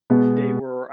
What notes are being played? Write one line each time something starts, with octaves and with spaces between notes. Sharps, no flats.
B2 G#3 B3